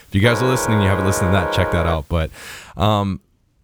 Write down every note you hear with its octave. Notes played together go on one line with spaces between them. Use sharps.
F3 G#3 D#4 A#4 B4 C#5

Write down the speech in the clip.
if you guys are listening, you haven't listened to that, check that out. But um,